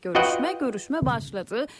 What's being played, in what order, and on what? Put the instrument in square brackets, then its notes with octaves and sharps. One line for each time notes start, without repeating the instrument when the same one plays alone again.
[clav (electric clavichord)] F4 F#4 B4 D#5 F#5 G5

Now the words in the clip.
görüşme. Görüşme başladı.